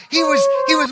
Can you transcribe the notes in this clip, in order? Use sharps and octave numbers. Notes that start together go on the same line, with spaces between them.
C#5
C5